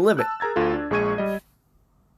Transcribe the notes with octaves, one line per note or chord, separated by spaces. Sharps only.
A5 E6 F#6
G#4 A#4 A#5 G#6 A6
D2 F4 A4
D4
A#1 G#3 G#4 C#6 G#6 D#7
G3 D#5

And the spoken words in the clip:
live it.